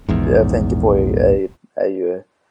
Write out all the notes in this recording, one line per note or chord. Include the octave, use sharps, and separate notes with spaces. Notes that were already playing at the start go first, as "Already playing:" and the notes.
A#1 E2 G#2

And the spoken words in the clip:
det jag tänker på är, är, är ju